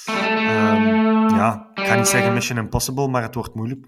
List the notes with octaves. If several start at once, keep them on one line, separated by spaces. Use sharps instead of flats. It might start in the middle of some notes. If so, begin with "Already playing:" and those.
A3
G3
A3
A3
G3
G3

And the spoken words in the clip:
Ehm, ja, ik ga niet zeggen mission impossible, maar het wordt moeilijk.